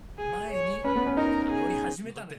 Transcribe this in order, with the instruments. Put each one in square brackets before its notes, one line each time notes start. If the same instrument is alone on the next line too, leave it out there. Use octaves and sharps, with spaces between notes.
[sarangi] G#4
C#5
[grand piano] C#4 [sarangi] B4
[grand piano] B3
C#4
[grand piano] D#4 [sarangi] A#4
[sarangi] G#4